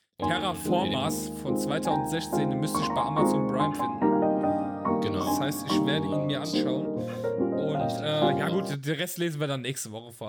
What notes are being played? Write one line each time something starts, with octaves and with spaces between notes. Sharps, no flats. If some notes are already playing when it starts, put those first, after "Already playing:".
D#2 G#5 C6
D#3 G#3 C4 F4
D#2
D#3 G#3 C4 F4
G#5
D#2 G5 A#5
D#3 G#3 C4 F4 F5 G#5
D#2 C#6
C6
A#5
G#5 C6
D#3 G#3 C4 F4 A#5 C#6
G2 G#5 C6
G#5 C6
D#3 G3 A#3 D#4 G5 A#5
F5
D#5 G5
G2 D#5 G5
D#3 G3 A#3 D#4 A#5 C#6
C#6
G2 G#5 C6
D#3 G3 A#3 D#4 A#5 C#6
G2 C5 D#5
D#3 G3 A#3 D#4 C5
A#4
A#2 C5
C5
A#4 C#5
G3 C#4 F4
C5 D#5
F5
A#2 D#5 G5
G3 C#4 F4 F5 G#5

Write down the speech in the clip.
Und Terraformers von 2016, den müsste ich bei Amazon Prime finden. den- Genau. Das heißt, ich werde ihn Und- mir anschauen. Und äh, ja gut, den Rest lesen wir dann nächste Woche vor.